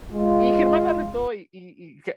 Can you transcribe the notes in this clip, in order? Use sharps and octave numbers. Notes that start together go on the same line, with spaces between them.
G#3 F4